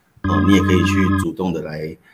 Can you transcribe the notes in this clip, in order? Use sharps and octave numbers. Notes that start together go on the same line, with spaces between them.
F#2 G3 D4 C6 D#6 G#6